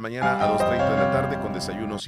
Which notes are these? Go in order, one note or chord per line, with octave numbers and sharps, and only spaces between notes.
G3 F5 G#5
G1 D#5 G5
F2 C5 D#5
C3 C#5 F5
G3 C#5 F5
G1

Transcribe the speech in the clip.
mañana a 2.30 de la tarde con desayunos